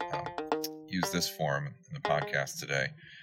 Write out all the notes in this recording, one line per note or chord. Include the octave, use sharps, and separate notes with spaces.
F3
F3
F3
D#3
D#3
G3
G#3
G#3